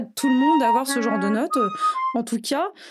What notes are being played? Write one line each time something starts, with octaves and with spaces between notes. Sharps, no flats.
A#5
C#4
D#6
C6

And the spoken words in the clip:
de tout le monde d'avoir ce genre de notes. En tout cas.